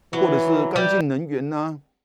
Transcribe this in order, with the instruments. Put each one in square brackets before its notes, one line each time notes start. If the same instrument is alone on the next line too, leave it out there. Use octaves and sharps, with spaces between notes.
[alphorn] E3 [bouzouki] F#3
[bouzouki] G3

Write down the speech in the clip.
或者是干净能源呐，